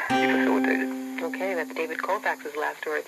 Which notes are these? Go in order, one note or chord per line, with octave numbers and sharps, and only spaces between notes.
C4 G4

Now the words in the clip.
be facilitated. Okay, that's David Colfax's last word.